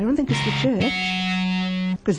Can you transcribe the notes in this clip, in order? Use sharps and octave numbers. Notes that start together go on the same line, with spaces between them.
C#2 A#4
F#3 F#5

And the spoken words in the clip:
I don't think it's the church. Because